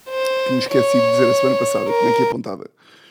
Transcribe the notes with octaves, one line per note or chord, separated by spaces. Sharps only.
C5
C#5
A#4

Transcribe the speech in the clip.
que me esqueci de dizer a semana passada, que tinha aqui apontada.